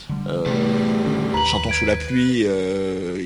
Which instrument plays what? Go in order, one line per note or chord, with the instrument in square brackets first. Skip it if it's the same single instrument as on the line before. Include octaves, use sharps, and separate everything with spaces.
[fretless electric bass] D3 G3
[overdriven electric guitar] A2 G3 [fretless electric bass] C3 A3
[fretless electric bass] D3 D#3 C#4
[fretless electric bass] D#2 [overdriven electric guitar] B4 [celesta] A#5 F#7
[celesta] G#6 D7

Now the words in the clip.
euh, Chantons sous la pluie,